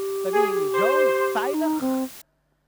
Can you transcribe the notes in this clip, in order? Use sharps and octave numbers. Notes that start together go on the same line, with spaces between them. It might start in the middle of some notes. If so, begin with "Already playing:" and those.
Already playing: G4
G#4
C5
D#4
C4